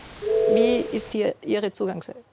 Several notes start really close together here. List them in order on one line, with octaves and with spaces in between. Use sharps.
G#4 A4 E5 B4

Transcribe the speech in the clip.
Wie ist hier Ihre Zugangsseite?